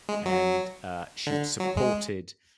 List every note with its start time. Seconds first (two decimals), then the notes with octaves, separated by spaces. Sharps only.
0.09 G#3
0.26 F#3
1.27 D3
1.60 F#3
1.77 G#3